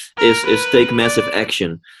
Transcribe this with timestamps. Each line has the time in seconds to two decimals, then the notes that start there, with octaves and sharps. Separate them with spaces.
0.18 A#4
0.46 B4
1.01 D5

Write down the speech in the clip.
is, is take massive action.